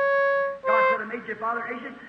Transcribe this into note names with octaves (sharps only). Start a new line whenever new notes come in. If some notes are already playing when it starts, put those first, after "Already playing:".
Already playing: C#5
C5